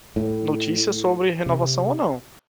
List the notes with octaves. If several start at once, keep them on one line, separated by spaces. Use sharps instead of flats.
A2
C3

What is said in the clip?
notícias sobre renovação ou não.